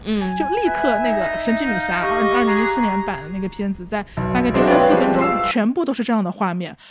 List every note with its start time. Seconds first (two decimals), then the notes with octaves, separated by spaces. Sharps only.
0.22 G#5
0.66 B4 E5
1.03 D#4
1.66 F5 G6
2.02 G4 D#5 C#6
2.47 G#4 A#5 F#6
4.17 B1
4.54 F#3 G#3 C4 D4 E4 F#4
4.67 B4 C#5 D5 F5 G5 F#6
4.91 F3 G3 G#3
5.21 F5 E6 C7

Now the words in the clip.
嗯，就立刻那个神奇女侠二二零一七年版的那个片子，在大概第三四分钟，全部都是这样的画面。